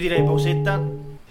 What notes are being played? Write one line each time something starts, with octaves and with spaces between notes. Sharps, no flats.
D3 G#4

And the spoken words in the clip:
direi pausetta,